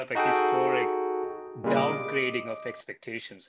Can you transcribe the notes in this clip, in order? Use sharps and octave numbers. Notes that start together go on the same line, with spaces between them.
D#4 F#4 G#4 A4 G5
A#2 C#3 G3 G#3
D#5 D6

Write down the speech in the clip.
of a historic downgrading of expectations.